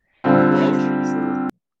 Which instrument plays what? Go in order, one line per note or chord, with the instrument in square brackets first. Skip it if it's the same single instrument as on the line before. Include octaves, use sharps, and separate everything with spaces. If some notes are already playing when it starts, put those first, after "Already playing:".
[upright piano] D3 G3 C4 F4